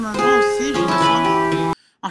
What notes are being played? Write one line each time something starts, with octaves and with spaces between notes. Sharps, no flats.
G#4 C5
F3 C#4
E4 A5
E3 B4 B5
G4
E3